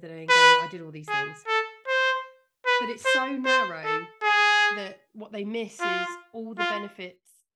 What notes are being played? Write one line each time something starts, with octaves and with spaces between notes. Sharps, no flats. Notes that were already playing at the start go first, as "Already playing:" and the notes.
B4
G#4
A4
C5
B4
C5
C5
A4
G#4
F4
F4